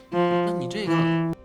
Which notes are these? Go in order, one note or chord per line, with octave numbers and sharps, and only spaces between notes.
F3
E3